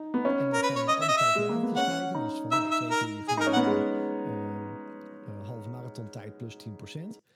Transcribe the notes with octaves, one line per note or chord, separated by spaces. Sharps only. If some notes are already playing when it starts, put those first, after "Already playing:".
Already playing: D#4
B3
C#4
A#4
B4
C#5
D#5
E5
D#5
E5
G#3
A#3
B3
C#4 F#5
D#4
D#4 E5
E5
A#4
G#4
D#4
A#4
C#4
F#5
B3
G#3